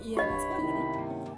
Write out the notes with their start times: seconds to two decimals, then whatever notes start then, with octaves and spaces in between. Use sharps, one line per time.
0.17 G2 G4 C#5 D#5 B5
0.59 C3 D#3 D#4 E4